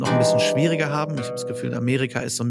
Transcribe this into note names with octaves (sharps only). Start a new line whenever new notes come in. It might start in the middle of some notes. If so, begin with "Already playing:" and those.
E3 F3 G3 G#3 D4 D#4
B2